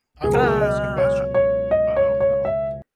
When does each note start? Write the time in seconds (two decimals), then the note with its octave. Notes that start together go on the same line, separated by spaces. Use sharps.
0.23 C#2 B2 F#3 G#4
0.34 A#4
0.44 G#4
0.61 D#5
0.98 C#5
1.34 C#5
1.71 D#5
1.96 C#5
2.20 C#5
2.45 E5